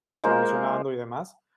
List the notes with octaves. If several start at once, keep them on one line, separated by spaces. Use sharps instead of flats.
G#3 A#3 F4 C5